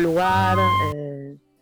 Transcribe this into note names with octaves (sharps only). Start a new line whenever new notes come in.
G2 D#6
C6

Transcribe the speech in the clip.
lugar. Eh,